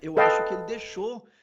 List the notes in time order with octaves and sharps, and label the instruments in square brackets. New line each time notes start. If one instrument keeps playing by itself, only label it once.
[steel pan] A4 B4 D#5 F5 G5 A5